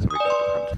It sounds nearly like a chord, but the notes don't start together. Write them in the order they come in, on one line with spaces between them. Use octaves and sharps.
D#6 G#5 D5 B4 C6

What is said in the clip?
so wirklich bekannt.